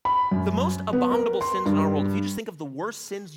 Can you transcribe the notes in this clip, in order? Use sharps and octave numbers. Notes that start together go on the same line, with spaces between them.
B5
F#2
B3
A#4
C6
G2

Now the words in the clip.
The most abominable sins in our world, if you just think of the worst sins